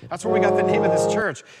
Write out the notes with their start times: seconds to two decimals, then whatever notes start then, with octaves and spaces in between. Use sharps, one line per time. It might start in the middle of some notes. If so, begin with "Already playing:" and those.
0.22 G#2 F#3
0.68 D#3 F3 G#3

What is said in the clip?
That's where we got the name of this church.